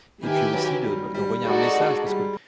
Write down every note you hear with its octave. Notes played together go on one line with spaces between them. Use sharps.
D#3 G4 B4 E5 G#5
F#3
G3
G3
G#3 D#4 F#4 A4 D5
G#3
G3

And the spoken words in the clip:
et puis aussi d'envoyer un message, parce que